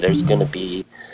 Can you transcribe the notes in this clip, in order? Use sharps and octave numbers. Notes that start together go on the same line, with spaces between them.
E3
D4
F3
D3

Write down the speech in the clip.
There's going to be